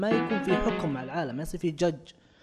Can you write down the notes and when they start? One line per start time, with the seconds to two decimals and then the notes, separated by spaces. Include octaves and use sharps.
0.11 E3 B3
0.31 C#4
0.49 G#3 B3
0.70 F#3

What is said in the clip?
ما يكون في حكم مع العالم ما يصير في جج